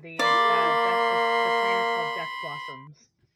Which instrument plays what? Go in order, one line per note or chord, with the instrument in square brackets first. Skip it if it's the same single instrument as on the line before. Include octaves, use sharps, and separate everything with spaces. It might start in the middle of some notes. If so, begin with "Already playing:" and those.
[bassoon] A#3 [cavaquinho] D5 [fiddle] B5 C6